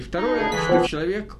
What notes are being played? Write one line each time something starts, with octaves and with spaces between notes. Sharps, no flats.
B2 D#4
C#3 D4 G#4
D3 E3 B6
F3 B3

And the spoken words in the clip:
второе, что человек,